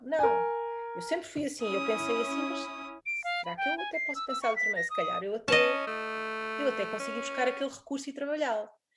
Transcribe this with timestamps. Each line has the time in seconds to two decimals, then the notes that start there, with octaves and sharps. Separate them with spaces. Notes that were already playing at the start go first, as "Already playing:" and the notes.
0.19 A#4 G#5
1.62 C#4 E4 D#6
3.06 D7
3.24 F5
3.45 B5
3.57 G5
3.78 G#5
3.94 C7
4.15 E6
4.28 E6
4.42 C#6
4.56 B6
4.76 A#6
4.90 D#6
5.48 C#4 D#5 A5
5.87 A3
7.00 C#4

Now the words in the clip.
Não, eu sempre fui assim, eu pensei assim, mas será que eu até posso pensar de outra maneira? Se calhar eu até, eu até consegui buscar aquele recurso e trabalhá-lo.